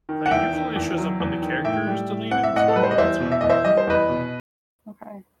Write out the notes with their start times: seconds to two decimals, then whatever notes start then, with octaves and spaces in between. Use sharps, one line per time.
0.09 D#3
0.26 F#5
0.31 E2 E5 G5
0.53 D#3
0.76 E2
0.98 F#3
1.20 E2
1.42 D#3
1.64 A2 E5 G5
1.87 G3
2.09 A2
2.31 C4 F#5
2.43 E5
2.53 A2 D#5 F#5
2.68 A4
2.76 G3 B4
2.83 C5
2.91 D#5
2.98 E2 C5 E5
3.20 B2
3.32 E5
3.41 E2 D#5
3.49 C5 E5
3.65 G3 D#5
3.77 C5
3.87 E2 B4 D#5
4.09 B2